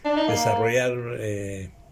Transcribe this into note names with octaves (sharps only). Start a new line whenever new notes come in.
D4
D#4
A#3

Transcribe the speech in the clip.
desarrollar